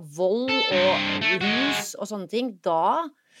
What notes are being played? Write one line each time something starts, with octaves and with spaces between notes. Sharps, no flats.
A4
G2 C4
A3
G#3 F#4